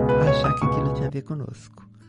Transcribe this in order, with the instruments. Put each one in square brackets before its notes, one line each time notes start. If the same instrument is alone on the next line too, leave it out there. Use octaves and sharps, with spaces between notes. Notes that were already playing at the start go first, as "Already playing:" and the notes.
Already playing: [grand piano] C#2 B2 G#3 B3
B4
C#5
D#6
C#2 B2 G#3 B3 C#6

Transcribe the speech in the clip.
achar que aquilo tinha a ver conosco.